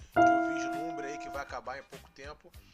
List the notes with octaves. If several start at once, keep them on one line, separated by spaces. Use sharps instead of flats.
E4 F5 F6